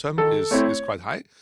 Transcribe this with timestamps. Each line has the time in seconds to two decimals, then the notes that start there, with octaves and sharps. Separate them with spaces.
0.18 D#3 A4
0.51 A3 C4 E4 C#5